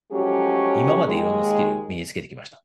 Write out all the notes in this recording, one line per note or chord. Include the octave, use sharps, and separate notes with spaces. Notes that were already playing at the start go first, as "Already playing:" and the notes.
F3 F#3 G#3 A3 C#4 G4
D#2 G#3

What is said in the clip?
今までいろんなスキル身につけてきました。